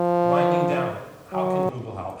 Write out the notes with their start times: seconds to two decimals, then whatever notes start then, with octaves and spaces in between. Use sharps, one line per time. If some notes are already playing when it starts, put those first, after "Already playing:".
Already playing: F3
1.33 F#3